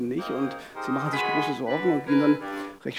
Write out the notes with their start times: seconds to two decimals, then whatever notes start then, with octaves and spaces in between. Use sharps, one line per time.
0.19 A#3 C4 D#4
0.75 D#4 G4 G#4 A#4 C5 D#5
1.12 D#3 G#3 F#4 G#4 B5
1.66 D3 B4
2.07 A#4 B4 G#5
2.41 G2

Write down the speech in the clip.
nicht und sie machen sich große Sorgen und gehen dann recht